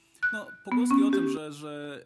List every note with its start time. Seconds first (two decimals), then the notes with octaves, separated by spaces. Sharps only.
0.23 F#6
0.72 B3
0.91 C#4
1.13 G4